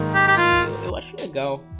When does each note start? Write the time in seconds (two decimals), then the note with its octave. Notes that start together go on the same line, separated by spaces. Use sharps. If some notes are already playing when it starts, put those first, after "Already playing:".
Already playing: G#2 D#3 A#3 D#4
0.14 G4
0.27 G4
0.37 F4